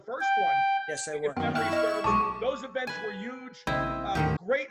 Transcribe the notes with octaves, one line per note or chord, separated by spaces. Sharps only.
G5
F#2 D#3 B3 G5
E4 G5 C#6 F6 F#6 E7
D#5 F6
B1 G#3 G#4 A5 C#6 D6
B4 G#5
A#1 C#3 C4 E4 D#5
D#2 A2 D3 D#3 G4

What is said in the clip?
first one Yes, I if was. memory serves. Those events were huge. Uh, great